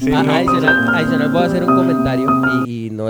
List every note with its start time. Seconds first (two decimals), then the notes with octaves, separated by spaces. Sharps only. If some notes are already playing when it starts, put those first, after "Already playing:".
Already playing: C3 C4
0.18 G3
0.48 C4 D#6
0.68 G6
0.78 A#2
0.88 F6
1.08 C4
1.38 G3
1.68 C3 D#6
1.98 C3
2.28 C3 D#6
2.43 F6